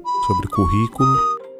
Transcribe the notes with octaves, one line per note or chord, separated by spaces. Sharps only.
B5
D#6
C#6
D#6